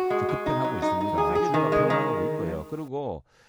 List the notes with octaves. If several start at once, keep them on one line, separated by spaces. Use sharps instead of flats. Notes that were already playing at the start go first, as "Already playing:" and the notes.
Already playing: F#4
G#3
G#3
D#4
F#3
D#4
D#4
G#4
G#4
D#3
G#3
D#3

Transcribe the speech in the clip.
급변하고 있습니다. 주가 폭락하고 있고요. 네. 그리고